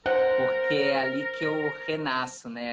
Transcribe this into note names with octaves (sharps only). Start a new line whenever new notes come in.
A#4 C5 F#5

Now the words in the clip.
porque é ali que eu renasço, né?